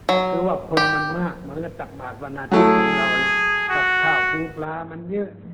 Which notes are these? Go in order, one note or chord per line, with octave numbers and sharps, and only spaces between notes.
F#3
G4
F#3 A3 E4 G#4
F#4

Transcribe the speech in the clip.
คือว่าคนมันมากเหมือนกับตักบาตรวันอาทิตย์ของเราเลยกับข้าวปูปลามันเยอะ